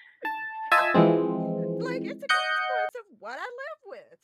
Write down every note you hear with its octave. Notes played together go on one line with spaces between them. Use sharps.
A5
F4 D#5 E5 G#5 A5 E6
E3 F3 G#3 C4
D#5 F#5 G6 C#7